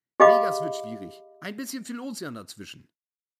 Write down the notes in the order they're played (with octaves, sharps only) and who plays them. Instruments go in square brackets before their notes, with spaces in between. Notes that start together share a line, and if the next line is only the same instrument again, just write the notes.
[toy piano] G4 G#4 D#5 F5 B5 D6